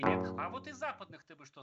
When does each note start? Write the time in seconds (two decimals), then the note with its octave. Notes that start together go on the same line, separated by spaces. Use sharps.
0.03 F#2 A2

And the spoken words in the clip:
и нет. А вот из западных ты бы что